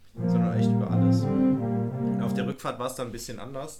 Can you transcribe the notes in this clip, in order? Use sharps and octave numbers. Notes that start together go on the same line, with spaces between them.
A#2 F3 A#3
A#2 G3 A#3
A2 F3 C4
D3 G3 C4
A#2 G3 A#3
C3 G3 A#3